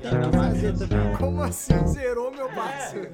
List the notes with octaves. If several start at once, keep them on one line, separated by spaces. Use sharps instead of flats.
B2 D#3
F#1 G#2 F3 B3
G1 G#2
F2
D#1 D2 D#3 F3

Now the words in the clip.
tem que A máquina- fazer também. É, Como assim zerou meu é, parceiro?